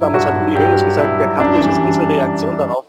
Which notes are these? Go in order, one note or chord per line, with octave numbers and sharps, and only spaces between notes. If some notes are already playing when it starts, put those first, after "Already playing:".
Already playing: G2 F#3 E4
G2 F#4
F#3
G2 G4
F#3
G2 E4
F#3
F#2 D4
E3 G3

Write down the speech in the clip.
Damals hat Uli Hoeneß gesagt, der Campus ist unsere Reaktion darauf.